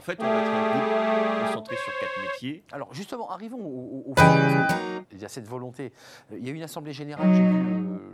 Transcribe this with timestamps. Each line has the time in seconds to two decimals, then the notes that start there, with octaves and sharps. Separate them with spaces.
0.21 G3 A3 G4 G#4
1.69 C5 C#5
4.17 C#3 E3 G3 B4 D#5 G5
4.69 F#3 A#3 D#4
7.18 F#3 D#4